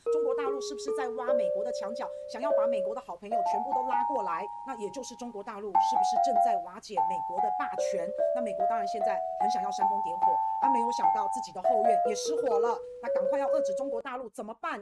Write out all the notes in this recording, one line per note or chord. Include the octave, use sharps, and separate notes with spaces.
A#4
G#4
A4
C5 D5
E5
C#5 D#5
D#5 F5
A5
F#5 G#5
G5 A5
G#5 A#5
G5 A5
F#5 G#5
F5 G5
F5 G5
G5 A5
F#5 G#5
C5 D5
D5 E5
D#5 F5
E5 F#5
F#5 G#5
G5 A5
G5 A5
G#5 A#5
G5 A5
E5 F#5
D#5 F5
B4
A#4
B4
A#4
B4
C#5
C5
C#5
C#5